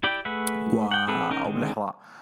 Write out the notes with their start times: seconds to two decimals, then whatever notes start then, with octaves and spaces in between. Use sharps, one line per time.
0.03 E4 G4 D5 G5
0.25 A3 G#4 B4 E5 F#5
0.91 F#5 G5
1.08 C4 G#4 A4 B4
1.30 C#4 D#4 A#4
1.45 D3 D#3 G#3 C4